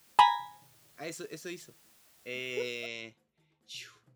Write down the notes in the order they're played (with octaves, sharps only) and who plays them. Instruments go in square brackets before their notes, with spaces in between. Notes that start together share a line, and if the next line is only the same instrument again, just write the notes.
[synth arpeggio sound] G#5 A#5 B5